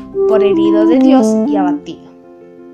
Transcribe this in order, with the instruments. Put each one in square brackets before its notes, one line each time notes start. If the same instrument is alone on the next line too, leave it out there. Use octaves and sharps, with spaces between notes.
[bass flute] G4
E4
C4
A3
D4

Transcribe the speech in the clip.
por herido de Dios y abatido.